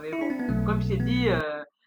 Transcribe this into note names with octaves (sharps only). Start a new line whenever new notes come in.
E4
D4
C4
B3
B1 B2 F#3 A3
B3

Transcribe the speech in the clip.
Mais bon, comme je t'ai dit, euh,